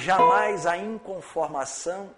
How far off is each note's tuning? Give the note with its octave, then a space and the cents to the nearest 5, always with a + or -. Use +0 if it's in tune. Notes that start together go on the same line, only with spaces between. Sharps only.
B4 +0 F5 +0 B5 +0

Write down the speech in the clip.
jamais a inconformação